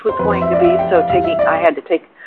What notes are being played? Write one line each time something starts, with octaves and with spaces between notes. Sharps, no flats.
C5
F2 E3 B4
C5
E5
D5
F5
E5
G5
F5
G2 E3 F5
E5
D5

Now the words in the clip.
was going to be, so taking I had to take